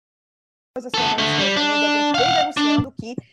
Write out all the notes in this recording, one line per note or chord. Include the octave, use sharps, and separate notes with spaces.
B3 A4
D3 A3
G3
D4
F5 F#5
D4